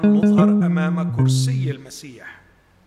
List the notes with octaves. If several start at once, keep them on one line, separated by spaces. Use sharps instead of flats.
G#3
G#3
F3
G#3
F3
A#2
C3